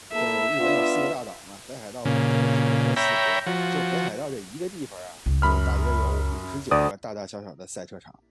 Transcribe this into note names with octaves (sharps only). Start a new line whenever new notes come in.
A#3 E4 A4 E5
B3 D4 F4
A#2 C#3
C#5 E5 G5 A#5 B5
F3 F#4
C#2
F#2 B5 F6
D2 D5 D#6